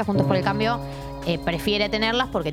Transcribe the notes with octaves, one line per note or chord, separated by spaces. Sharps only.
C#3 C#4